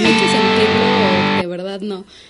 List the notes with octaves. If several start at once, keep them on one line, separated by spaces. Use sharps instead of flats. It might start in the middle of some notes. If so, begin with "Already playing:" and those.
G3 A4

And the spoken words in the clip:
Hay que sentirlo, de verdad no